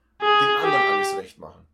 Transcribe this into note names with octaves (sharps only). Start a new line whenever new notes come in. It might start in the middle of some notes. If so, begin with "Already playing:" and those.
G#4
G4